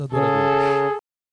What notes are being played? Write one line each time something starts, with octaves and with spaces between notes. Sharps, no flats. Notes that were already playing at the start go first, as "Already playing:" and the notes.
C#3 G#4 A4